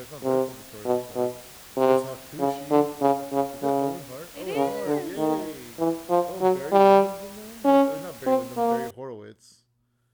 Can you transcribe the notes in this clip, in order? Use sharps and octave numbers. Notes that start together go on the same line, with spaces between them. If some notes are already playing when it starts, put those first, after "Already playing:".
C3
B2
B2
C3
C#3
D3
C#3
C#3
C#3
C#3
D3
D#3
E3
F3
F#3
G3
C#4
C4
A#3